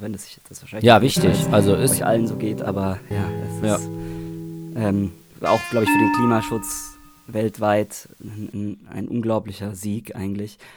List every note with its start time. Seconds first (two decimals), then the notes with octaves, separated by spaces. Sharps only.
1.16 C3 D#3 E3 F#3 G3
3.11 G#2 E3 G#4
5.45 F4
5.86 D4 A#5 A6 E7
6.14 D#6